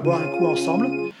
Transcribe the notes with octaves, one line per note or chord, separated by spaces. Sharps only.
C#3 F4 D#7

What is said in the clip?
boire un coup ensemble